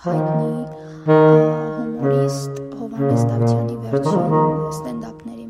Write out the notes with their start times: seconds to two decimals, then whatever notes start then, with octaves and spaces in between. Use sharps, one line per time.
0.06 F3
0.13 D#3
1.08 D#3
2.02 C#3
2.98 C#3
3.11 A#2
3.38 A#2
3.92 C#3
4.05 D#3
4.11 G#3
4.16 F3
4.28 D#3